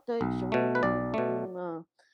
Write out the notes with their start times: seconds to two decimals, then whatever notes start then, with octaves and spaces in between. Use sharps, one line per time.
0.21 B1
0.52 B2 A3
0.75 B4
0.83 B1 D5
1.14 B2 A3